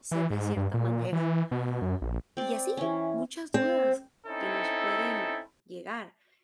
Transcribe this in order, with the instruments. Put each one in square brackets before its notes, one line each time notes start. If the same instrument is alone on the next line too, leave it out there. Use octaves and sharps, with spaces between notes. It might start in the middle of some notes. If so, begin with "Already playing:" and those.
[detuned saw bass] E3
G#2
G2
A#2
E3
B2
F#2
A#1
[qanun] C4 D5
E3 C#4
[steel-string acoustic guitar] C4
[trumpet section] C4 C#4 D#4 E4 A4